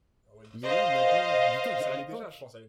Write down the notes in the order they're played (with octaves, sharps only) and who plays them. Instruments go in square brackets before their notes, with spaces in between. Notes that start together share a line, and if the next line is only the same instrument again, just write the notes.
[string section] C5 D#5 F5